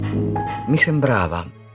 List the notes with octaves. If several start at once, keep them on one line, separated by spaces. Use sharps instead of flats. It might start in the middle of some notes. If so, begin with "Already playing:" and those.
Already playing: G#1
G#2 E3 G#3 B3
G#5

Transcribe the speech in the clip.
Mi sembrava,